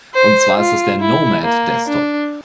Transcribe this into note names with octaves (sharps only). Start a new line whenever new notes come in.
C5
F4
E4
A#3
D4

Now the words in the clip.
und zwar ist das der Nomad Desktop.